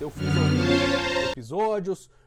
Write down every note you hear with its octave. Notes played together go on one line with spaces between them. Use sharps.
F#2 D3 B3 F6
C#4 F4 C5 C#5 F5 A5
C5 A5 A#5